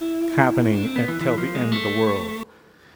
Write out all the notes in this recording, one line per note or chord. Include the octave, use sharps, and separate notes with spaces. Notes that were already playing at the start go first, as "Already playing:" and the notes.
Already playing: E4
D4
C4
B3
E3
E3
F3
G#3
A3